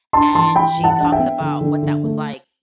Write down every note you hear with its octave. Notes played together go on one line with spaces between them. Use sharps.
D4 A5 C6
E3 A5 C6
E3 G5 B5
E3
F#5 A5
D4 F#5
E5 G5
B3
D3
D3
D3
A3